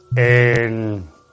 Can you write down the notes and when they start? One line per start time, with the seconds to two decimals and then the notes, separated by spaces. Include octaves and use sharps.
0.11 B2
0.29 B2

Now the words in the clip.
en